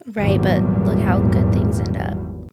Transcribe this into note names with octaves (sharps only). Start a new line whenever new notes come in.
G#1 E2 A#2 F#3 G3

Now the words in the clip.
right, but look how good things end up.